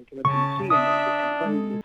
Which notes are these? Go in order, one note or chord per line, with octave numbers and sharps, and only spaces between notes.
C#3 A5 C#6
D4 E5 D#6
G#3 A4